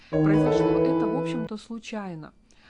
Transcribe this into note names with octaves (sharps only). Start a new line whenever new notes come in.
D#3 C#5
B4
A4
E3
B4